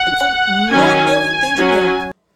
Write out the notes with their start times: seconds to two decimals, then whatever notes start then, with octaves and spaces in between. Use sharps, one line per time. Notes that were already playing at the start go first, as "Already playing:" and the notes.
Already playing: F#5
0.71 D#3 F#3 C#4 G#5
1.57 F#3 C#4